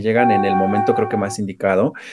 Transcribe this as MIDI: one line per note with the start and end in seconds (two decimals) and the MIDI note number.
0.17 1.31 66
0.17 1.31 79